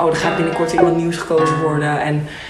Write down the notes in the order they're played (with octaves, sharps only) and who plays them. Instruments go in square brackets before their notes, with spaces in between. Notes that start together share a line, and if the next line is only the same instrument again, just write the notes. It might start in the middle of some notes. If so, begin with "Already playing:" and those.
[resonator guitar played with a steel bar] F#3 G3 B3
A#3
[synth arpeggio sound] F4 C#5 F#5
[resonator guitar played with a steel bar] C#3 B3